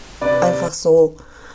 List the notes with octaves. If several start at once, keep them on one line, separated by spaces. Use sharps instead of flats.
C3 B4 D5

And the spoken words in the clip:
einfach so